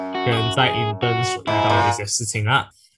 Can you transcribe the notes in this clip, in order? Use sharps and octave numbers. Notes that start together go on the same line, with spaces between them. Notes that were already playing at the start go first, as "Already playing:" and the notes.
Already playing: F#2
F#4
G#4
F#4
G#4
F#4
G#2 E4
A#2